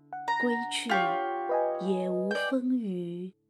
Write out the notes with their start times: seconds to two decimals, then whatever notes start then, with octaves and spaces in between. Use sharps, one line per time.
0.13 F#5
0.28 A#5
0.90 F4 G4 C#5
1.49 B4 D#5 G#5
2.31 D5 G5